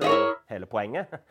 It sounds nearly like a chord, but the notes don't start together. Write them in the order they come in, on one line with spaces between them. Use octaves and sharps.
G#4 E5 C#5 A#4 E4